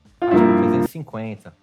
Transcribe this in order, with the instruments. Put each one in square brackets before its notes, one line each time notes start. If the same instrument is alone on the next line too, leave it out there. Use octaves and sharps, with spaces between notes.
[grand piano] F4
G2 F3 A#3 E4